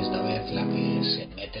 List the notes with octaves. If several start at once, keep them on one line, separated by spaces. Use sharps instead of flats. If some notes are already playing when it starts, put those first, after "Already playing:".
Already playing: G3 B3 D#4 F#4
C3 E3 G#3 B3